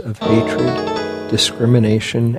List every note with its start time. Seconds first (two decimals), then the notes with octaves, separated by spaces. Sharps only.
0.21 F#2 D#3 A3
0.59 E4
0.68 F#4
0.78 G#4
0.87 A4
0.96 G#4 B4